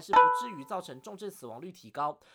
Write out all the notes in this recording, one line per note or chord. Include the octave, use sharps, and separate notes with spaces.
A4 B4